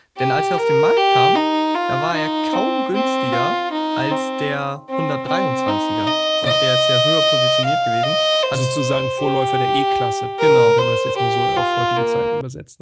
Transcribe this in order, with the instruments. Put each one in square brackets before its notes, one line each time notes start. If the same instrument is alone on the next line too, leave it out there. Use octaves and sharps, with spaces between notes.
[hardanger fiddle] G4
A#4
G4
D#4
F4
D#4
C4
C4
F4
D#4
C4
C4
C4
D#4
D#5
D#5
F5
D#5
C5
G4
A#4
C5
G4
F4
A#3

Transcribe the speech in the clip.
Denn als er auf den Markt kam, da war er kaum günstiger als der 123er. Und Ja. der ist ja höher positioniert gewesen. Hat Sozusagen Vorläufer der E-Klasse. Genau. Wenn man das jetzt mal so auf heutige Zeiten übersetzt.